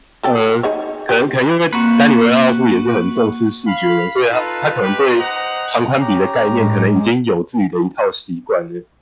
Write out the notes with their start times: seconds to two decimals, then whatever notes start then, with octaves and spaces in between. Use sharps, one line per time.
0.23 F#3 A4 G5
0.63 D#4 G#4 C#5
1.09 G4
1.73 A#3 C4 F#4 B4
3.67 F5 B5
4.30 D#4 F4 A4 B4
4.82 G4 B4
5.18 C5 D#5 F#5 A#5
6.01 C#4 G4 A#5
6.51 A2 G#3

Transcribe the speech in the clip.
呃，可能可能因为丹尼维奥夫也是很重视视觉的，所以他他可能对长宽比的概念可能已经有自己的一套习惯了。